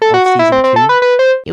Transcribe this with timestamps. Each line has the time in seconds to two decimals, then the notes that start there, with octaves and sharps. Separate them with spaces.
0.02 A4
0.14 F#4
0.26 F#4
0.39 E4
0.52 C4
0.64 C4
0.76 A4
0.89 B4
1.02 B4
1.19 C5